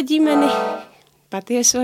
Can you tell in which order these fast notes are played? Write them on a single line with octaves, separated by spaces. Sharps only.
A3 D#4 G3 B3